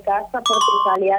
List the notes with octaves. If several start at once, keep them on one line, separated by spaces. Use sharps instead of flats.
D6
C#6
C6